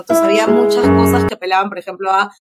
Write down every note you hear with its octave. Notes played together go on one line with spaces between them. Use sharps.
E4
G#3
F#2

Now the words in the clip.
Entonces había muchas cosas que apelaban, por ejemplo, a